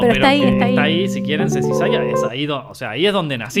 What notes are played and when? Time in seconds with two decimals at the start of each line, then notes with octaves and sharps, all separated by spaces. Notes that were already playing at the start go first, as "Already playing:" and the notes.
Already playing: C2 B2 G3 B4 C5
0.40 C2 B2 G3 C5
1.39 D2 D3 A3 G4
1.52 F#4
1.64 A4
1.71 C5
1.76 B4
1.89 B4
2.14 C5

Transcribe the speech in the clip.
Pero está ahí, está ahí. Si quieren, Ceci Saya, es ahí, o sea, ahí es donde naciste.